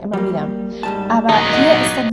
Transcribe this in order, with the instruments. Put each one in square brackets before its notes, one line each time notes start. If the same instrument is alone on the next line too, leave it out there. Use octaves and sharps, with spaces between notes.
[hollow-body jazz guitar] G3 A#3
G#2 G3 A5
[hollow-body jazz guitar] D#3 A#3 G#4 [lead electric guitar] F#3 D#4
[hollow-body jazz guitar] D#5 F#5